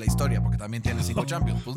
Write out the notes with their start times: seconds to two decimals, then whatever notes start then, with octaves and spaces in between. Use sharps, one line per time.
0.07 A#1
0.85 F2
1.16 C#3
1.41 A#1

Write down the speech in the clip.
la historia porque también tiene cinco Champions. Pues